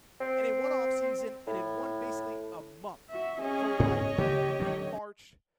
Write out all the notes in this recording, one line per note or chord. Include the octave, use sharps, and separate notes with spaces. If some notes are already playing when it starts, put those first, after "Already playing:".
C4
A2
F#4 E5
C#4 G#4 C#5 D#5
G#2 D3 B3
C#3 A#3 G4
D3 F#3 C#4